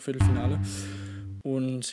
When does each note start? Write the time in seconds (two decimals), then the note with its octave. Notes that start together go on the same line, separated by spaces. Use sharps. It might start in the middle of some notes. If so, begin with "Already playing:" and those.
0.20 G2